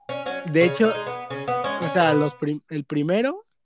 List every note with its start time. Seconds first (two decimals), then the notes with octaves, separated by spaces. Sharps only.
0.09 C#4
0.26 F#3 C#4
0.60 C#3 C#4
0.84 D#4
0.95 G#3
1.07 B3
1.30 C#3 C#4
1.48 B3
1.64 G#3 C#4
1.82 C#4
2.00 B2 B3